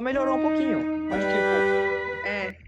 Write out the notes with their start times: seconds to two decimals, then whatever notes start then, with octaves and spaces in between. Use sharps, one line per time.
0.15 D#4
1.11 G3 B4